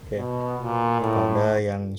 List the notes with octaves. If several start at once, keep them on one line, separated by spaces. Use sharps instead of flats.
B2
A#2
A2